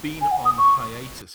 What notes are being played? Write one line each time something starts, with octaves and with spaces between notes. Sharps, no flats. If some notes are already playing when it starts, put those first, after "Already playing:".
G#5
F#5
D#6
C#6